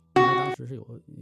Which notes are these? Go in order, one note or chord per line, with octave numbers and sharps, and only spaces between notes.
F#4